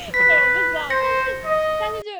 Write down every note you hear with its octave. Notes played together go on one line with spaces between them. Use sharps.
B4 B6
C5 A#6 C#7
D#5